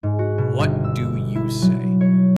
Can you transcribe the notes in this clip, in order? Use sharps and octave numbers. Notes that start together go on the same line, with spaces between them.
G#2
F#4
B2
G1
E6
E4
F#3
C#5